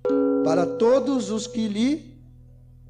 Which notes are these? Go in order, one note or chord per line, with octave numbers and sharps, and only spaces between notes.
C#4 G#4 B4